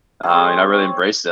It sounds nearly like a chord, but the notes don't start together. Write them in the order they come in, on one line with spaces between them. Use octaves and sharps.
G#4 C#5 C4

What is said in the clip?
uh, and I really embraced it.